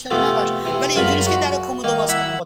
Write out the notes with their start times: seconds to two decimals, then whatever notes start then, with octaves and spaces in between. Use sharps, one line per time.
0.11 C3 F3 A3 B3
0.65 C3 E3
0.96 F#2 C#3 F4 A#4 B5
1.27 F#4
1.84 D#3 A#3
2.09 E4 E5 F#5 B5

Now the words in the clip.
داری نبخش. ولی اینجوری نیست که در کمدو باز کنم. با